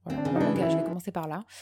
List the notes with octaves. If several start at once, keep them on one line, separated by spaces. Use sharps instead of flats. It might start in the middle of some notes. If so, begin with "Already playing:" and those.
C4
D4
C#3
D#4
E3 D4
E3
E4